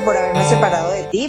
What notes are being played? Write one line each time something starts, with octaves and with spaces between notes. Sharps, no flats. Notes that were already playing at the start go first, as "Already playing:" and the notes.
Already playing: A4 C5
D3 G3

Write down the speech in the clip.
por haberme separado de ti,